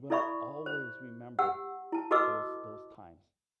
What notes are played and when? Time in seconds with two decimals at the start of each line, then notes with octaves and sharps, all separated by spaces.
0.10 E4 A4 D5 E5 B5 C#6
0.66 C5
1.39 G4 F#5 E6
1.92 E4 A5
2.11 F#4 A4 B4 D#5 D6 E6